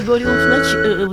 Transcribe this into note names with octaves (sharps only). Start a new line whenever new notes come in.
E2 E3 C#4 A4 F#6